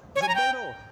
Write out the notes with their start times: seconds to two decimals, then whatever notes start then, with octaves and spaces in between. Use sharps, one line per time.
0.16 C#5
0.22 G#5
0.29 A#5
0.35 G5